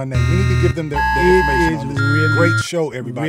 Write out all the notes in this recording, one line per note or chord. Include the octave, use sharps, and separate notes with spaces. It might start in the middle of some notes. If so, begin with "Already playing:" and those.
E2 B2
B1 A5 G#6
A2 F6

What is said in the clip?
on her name. We need to give them their, their It information on this. really- Great show, everybody.